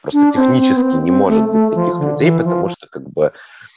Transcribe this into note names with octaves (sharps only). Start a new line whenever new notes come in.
D4
C4
C4
B3
C4
C4
A3
A3
F3
D3
E3
F3